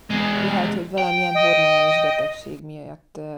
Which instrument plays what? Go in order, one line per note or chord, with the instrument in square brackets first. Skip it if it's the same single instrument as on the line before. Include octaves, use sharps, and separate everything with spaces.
[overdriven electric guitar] E2 G#3
G5
[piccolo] D#5